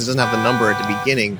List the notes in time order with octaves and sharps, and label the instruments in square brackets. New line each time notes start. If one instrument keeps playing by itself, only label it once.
[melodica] B4 F#5 G5 D6